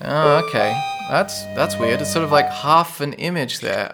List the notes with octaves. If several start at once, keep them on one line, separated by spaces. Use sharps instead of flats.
A4 C#5 D6
E5 F#5 G5 D#6
G2 D#5
D5 C6
F#5 A5